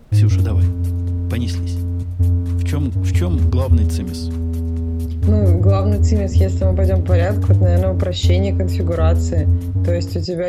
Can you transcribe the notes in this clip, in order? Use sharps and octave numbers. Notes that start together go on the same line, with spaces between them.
G#2
F#2
F2
F2
F#2
F2
E2
F2
E2
F2
F#2
G2
F#2
E2
F2
F2
E2
F2
F#2
F#2
G2
F2
F2
F2
E2
F2
F#2